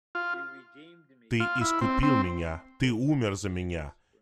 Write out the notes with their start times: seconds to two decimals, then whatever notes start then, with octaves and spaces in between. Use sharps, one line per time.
0.15 F4
1.40 F4
1.61 E4
1.81 C4
2.03 C4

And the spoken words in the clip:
Ты искупил меня, Ты умер за меня,